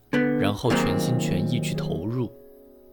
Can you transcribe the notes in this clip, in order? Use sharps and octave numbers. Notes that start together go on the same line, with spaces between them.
D3 B3
D#2 A#2 D#3 F#3 A#3 C4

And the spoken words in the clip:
然后全心全意去投入。